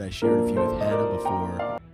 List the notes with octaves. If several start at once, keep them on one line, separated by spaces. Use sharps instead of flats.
A#2 F3 A#3 D4 A#4
A4 C5
D#5
A#4 D5
G5 A#5
D5 F5